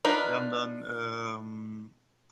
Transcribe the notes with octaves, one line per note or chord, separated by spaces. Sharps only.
D4 D#4 F4 A#4 B4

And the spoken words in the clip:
Wir haben dann ähm,